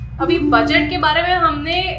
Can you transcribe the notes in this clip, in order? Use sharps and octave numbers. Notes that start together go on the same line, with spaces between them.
E4
F4
F#4
D4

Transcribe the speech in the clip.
अभी बजट के बारे में हमने